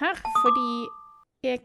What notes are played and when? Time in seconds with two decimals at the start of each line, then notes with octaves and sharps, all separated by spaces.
0.25 A5
0.35 D#6
0.46 D6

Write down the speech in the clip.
her, fordi jeg